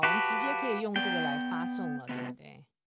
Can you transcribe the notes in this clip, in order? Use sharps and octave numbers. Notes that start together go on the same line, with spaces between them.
F#4 G4 B4 F5 A5
B3 D5 G5
C3 B3